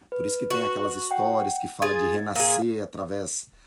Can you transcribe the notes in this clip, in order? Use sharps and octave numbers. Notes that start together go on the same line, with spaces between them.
B4
F#4
F#5 G5
F4 G#4 G#6 A6
A#2 G#4 F5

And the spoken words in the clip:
Por isso que tem aquelas histórias que fala de renascer através